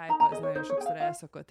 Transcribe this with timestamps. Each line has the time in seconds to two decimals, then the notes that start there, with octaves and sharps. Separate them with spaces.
0.09 D#4 A#5
0.20 A#5
0.31 G#4 D#5
0.43 C#5
0.55 D#4 C5
0.69 C#5
0.77 G#4 G5
0.86 F5
1.00 F4 F5